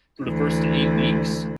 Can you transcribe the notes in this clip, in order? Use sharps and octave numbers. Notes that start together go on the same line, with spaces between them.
D2 E3